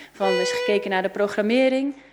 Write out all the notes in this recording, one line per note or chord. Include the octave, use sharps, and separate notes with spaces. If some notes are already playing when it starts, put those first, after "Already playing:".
B4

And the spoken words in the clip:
Van is gekeken naar de programmering,